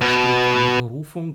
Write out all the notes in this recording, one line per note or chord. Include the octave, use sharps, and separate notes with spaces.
B2